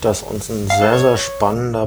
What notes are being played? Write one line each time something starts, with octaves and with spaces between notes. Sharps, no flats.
F5
A4
C#5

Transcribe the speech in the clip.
dass uns ein sehr, sehr spannender